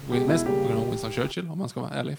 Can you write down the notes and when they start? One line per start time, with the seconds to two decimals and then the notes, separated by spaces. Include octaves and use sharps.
0.12 B2 G#3 G4
0.28 E4
0.46 C#3 G3 A#3 G4